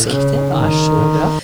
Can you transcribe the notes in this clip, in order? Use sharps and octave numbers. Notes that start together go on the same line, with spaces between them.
C#3
D#3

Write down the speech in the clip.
kjempeviktig. Det er så bra.